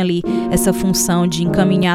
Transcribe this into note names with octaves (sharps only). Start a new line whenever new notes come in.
F#3 A#3 F4
D#3 G#3 D4 F4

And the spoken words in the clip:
ali essa função de encaminhar